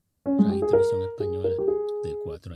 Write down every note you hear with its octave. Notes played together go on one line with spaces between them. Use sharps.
C#4
G#3
G4
G#4
A#4
G#4
A#4
G4
G#4